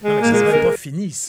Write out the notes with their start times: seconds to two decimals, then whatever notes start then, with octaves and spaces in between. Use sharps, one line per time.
0.04 G#3
0.22 A#3
0.33 G#3
0.53 A#4